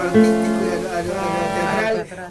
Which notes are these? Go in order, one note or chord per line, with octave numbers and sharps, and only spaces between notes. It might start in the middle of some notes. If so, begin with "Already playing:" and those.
Already playing: F3 C#4 F4
A3
A2 E3 G3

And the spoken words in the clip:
artístico y a lo, a lo- a lo teatral, teatral.